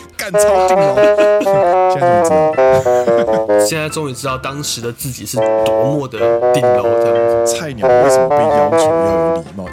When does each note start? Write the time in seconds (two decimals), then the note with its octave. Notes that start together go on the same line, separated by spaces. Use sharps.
0.34 G#3
0.50 G3
0.55 F#3
0.69 F#3
0.76 G3
0.97 G#3
1.18 G#3
1.46 G3
1.63 F3
1.73 F#3
2.02 F3
2.22 E3
2.30 D#3
2.57 C3
2.85 B2
3.07 A#2
3.27 A2
3.49 G#2
5.37 A2
6.21 A#2
6.42 B2
6.62 B2
6.84 A#2
7.83 C3
7.88 B2
8.04 C#3
8.09 C3
8.30 D3
8.45 D#3
8.51 D3
8.72 E3
8.82 D#3
8.90 E3